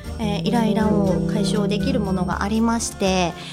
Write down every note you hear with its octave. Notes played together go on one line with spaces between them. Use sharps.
A1
E3
G3
G3
E3
A1
G3
G3